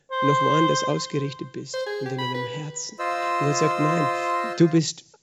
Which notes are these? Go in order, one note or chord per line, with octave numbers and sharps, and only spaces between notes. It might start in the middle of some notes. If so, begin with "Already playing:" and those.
C5
C5
G#4
G4
B5
B4
F4 C5 D#5 E6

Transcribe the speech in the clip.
noch woanders ausgerichtet bist und in deinem Herzen. Und Gott sagt, nein, du bist